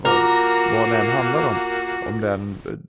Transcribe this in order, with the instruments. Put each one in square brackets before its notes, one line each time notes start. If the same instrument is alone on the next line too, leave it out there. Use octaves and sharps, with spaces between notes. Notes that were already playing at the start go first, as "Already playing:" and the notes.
[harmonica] A#3 F#4 [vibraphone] F4 D6 [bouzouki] A#4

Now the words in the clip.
vad, vad den handlar om. Om det, är en,